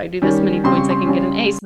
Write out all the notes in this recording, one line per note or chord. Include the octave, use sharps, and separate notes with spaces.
D#3 G3 C#4
C#3 G3 C4 C6
C#6
C6
C#3 G3 C#4